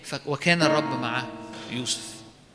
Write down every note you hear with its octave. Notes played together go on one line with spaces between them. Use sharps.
A2 F#3 A#3 D#4 D#5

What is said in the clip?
وكان الرب مع يوسف.